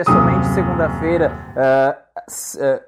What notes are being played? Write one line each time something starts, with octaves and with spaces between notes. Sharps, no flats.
D#1 F#2 C3 D#6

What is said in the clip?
é somente segunda-feira, uh,